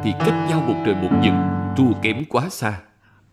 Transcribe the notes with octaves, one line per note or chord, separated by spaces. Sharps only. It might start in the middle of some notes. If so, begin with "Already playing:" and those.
Already playing: G2 D3
E3
G2 D3 F#3 A#3 C#4